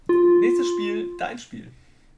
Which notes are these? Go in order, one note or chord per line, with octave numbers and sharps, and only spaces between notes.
F4